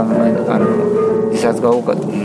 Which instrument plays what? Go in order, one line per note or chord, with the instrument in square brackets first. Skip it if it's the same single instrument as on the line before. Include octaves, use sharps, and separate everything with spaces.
[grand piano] A#2 F#3 A3 [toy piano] D5
[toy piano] B4
B4
[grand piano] A#2 F#3 A3 [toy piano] A4
[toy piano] G#4
G#4
A4
[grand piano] A#2 F#3 A3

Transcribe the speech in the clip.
あのあの自殺が多かった